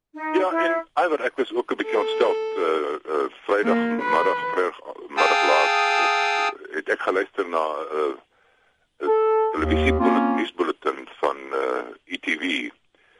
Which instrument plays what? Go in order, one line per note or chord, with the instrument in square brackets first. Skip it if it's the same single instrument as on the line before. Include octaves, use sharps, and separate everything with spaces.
[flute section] D#4
E4
[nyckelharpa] A4
[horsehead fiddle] A#3
B4
[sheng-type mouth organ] G#4 F5 G5 A5 D#6 E6
[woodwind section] A4
D#2
A#3 C4 C#4 F4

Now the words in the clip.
Ja, en iwer ek was ook 'n bietjie ontstel uh uh Vrydagmiddag, Vrydagmiddag laat of het ek geluister na 'n uh, uh, televisie bulletin nuusbulletin van uh ETV